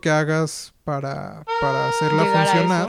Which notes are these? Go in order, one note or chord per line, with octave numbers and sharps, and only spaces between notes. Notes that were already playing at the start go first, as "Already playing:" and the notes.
A#4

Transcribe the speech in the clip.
que hagas para, para hacerla Llegar funcionar